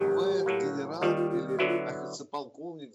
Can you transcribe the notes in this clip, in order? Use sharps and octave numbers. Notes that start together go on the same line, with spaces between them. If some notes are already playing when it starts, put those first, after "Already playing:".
Already playing: A1 G#2 D#3 F#3 B3 G4
A2 F#3 A#3
D#2 D#3 G3 F4
F4
F4
G4
D3 F#3 B3 E4 F#4
F4